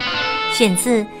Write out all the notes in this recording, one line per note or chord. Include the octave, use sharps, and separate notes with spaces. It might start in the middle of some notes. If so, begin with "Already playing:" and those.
B3
F4
D4
A4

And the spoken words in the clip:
选自